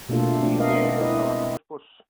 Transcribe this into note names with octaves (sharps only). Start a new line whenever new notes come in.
B2 A3 A#3 D4 F4 A4
A3 C4 D4
G#3 B3 D4 A#4 D#5 F5
C4 E4 B4 D#5 E5